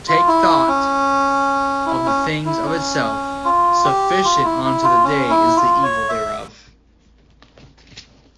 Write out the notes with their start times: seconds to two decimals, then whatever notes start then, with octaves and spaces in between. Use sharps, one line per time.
0.08 F4
0.27 E4
0.68 C#4
1.86 E4
2.06 C#4
2.46 E4
2.66 C#4
3.45 F4
3.84 G4
4.24 F4
4.44 E4
4.64 E4
4.84 F4
5.04 C#4
5.30 E4
5.57 F4
5.83 C#5
6.09 E5